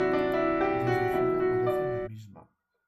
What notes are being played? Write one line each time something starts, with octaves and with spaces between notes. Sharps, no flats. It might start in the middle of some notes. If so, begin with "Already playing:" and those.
Already playing: C3 F#3 D4 E4 F#4
D4
E4
G4
F#4
B2 F#3 E4
F#4
D5